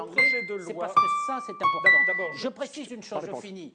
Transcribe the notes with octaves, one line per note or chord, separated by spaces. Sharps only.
C7
D6
C#6
B6